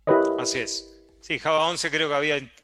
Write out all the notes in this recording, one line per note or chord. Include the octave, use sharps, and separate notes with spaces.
E4 G4 A#4 B4 C#5 D#5